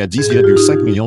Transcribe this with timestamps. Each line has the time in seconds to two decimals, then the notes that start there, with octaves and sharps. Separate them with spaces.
0.18 G#2 F3 G#4
0.30 G4
0.44 F4
0.56 D#4
0.70 F3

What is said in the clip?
à 10,5 millions